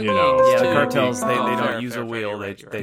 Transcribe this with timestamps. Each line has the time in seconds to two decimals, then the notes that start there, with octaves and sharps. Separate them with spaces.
0.08 C5
0.38 C5
0.59 B3
1.22 A3
1.35 E4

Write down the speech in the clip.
younglings. Yeah, the too. cartels they, Oh, they fair, don't use fair, a wheel; you're they right, they.